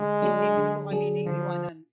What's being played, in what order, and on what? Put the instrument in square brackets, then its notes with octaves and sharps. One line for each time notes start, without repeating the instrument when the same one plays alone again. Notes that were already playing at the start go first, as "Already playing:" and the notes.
Already playing: [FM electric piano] D3 [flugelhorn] G#3
[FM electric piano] F#3 D4 G#4
D3
F#3 D4 G#4
[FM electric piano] D3 [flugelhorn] F3